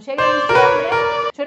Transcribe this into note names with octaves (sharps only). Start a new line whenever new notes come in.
C5 D5
A#4
B4 C#5
A#4 D5